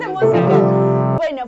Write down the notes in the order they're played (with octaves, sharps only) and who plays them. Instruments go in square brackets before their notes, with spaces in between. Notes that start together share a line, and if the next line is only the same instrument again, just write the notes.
[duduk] C3 [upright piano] A3
[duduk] A#2 [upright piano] F3
[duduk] C3
[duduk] D3 [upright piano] G3
[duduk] C3